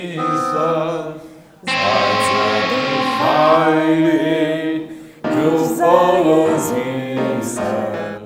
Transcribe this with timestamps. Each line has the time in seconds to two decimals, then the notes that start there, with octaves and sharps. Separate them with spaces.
0.17 B3 C4
1.68 C4 C#4
5.24 B2 D#3 F3 D4 D#4 G4
5.91 E2
6.45 A#1 G3 A#3 E6
7.17 G3 A3 A#3 C#4 D#4
7.56 A2 F4 D#5
7.94 E3